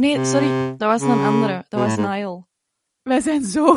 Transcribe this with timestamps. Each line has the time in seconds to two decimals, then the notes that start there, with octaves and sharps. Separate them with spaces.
0.15 C3
0.96 C#3
1.76 B2
1.86 A2
1.97 G#2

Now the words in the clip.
nee, sorry, dat was een andere. Dat was Niall. Wij zijn zo